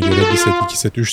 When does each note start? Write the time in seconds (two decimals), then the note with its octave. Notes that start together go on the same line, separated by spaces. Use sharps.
0.02 E4
0.11 F#4
0.21 A4
0.30 F4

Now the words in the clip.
göre 1 set, 2 set, 3